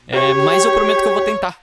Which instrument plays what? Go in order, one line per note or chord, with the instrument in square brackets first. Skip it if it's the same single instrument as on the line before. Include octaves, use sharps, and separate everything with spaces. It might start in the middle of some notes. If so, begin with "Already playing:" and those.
[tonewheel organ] G4 [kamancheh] C#5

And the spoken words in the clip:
É, mas eu prometo que eu vou tentar.